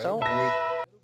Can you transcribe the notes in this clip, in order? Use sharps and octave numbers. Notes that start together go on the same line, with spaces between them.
B4 E5 A5 A#6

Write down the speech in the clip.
Era o Boi.